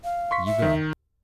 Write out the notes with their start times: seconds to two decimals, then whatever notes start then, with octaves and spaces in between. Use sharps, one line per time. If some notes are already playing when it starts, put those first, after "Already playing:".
0.04 F5
0.31 C6 C#6 B6
0.46 E5
0.62 D#3